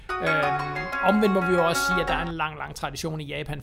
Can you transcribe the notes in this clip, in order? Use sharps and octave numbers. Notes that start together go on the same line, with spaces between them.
F#4 D#6
C#4 C#6
F#4 D#6
F#4 C#6
C#4 C6
C#4
F#4
F#4
C#4
F#4
C#4
F#4
C4 A#5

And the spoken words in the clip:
Uh, omvendt må vi jo også sige, at der er en lang, lang tradition i Japan